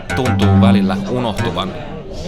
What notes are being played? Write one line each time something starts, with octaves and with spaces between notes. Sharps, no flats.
F2
G2
G2
A#2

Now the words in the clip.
tuntuu välillä unohtuvan